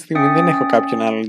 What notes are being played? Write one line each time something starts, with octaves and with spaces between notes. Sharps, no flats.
C#4 E5 G5 D#6 A6 C#7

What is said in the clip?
στιγμή δεν έχω κάποιον άλλο να